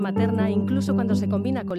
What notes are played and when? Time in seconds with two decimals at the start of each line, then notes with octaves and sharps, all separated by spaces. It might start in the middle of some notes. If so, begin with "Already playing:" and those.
Already playing: G3
0.16 G2 A4
0.40 G3
0.64 G2
0.88 G3
1.11 G2 B3
1.35 G3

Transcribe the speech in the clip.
materna, incluso cuando se combina con